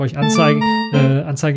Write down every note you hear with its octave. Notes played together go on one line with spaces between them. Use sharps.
A3 A5
D6
A#5
A3 C4 C5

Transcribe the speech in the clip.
euch anzeigen, äh, anzeigen